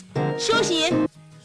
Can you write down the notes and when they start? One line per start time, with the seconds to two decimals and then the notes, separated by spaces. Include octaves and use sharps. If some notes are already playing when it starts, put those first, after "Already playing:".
0.15 D3 F3 G#3 C4 A#4
0.52 D3 G#3 D4
0.91 A#2 F3 C4 D#4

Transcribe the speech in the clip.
休息、